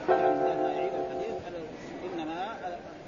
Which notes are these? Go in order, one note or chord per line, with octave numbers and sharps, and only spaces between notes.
F#4 A4 C5 E5 F5 G5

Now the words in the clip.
يعني بدل ما يعيد الحديث؟ إنما